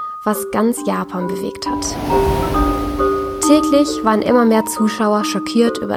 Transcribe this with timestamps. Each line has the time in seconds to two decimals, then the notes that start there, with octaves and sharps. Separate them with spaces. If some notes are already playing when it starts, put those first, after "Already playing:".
Already playing: D#6
0.33 G4 C5 D6
0.77 D4 C6
1.21 G4 C5 B5
1.66 D4 B5
2.10 G4 C5 A#5
2.43 E6
2.54 D4 D#6
2.98 G4 C5 D#6
3.43 D#4 D#6
3.50 D6
3.57 D#6
3.88 F#4 A4 C5
4.31 D#4 B5
4.54 A#5
4.76 F#4 A4 C5 D#6
4.98 D6
5.20 D#4 D#6
5.65 F#4 A4 C5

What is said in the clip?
was ganz Japan bewegt hat. Täglich waren immer mehr Zuschauer schockiert über